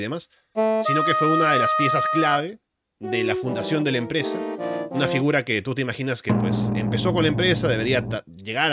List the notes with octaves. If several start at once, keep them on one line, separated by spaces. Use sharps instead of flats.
A3
D#5
F#4
G#2 D#3 E3 F#3 G3
E3 A#4
A3 A#3 D#4 G4
A#2 D#3 F3 D4 E4 D5
F3 C4
A1 G2 A#2 G#3